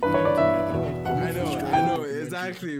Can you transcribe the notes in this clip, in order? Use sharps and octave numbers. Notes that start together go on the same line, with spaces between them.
G2 E3 B4
C#5
D5
G2 E3 E5
E2 B2
E2 B2 F#5
G2 E3
E3 G5